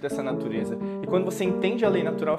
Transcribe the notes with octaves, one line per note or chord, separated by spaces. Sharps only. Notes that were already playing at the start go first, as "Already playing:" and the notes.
A3 C#4
C#3 E3 A3 C#4
G3 A#3
G3
C#3 E3 A3
G3 A#3
C#3 E3 G3 A#3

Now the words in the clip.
dessa natureza. E quando você entende a lei natural,